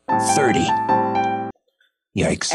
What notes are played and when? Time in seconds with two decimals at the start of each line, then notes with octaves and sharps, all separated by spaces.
0.08 A2 G3 C4 A5
0.29 G5
0.48 G5
0.68 A5
0.89 A2 G3 C4 A5
1.15 G5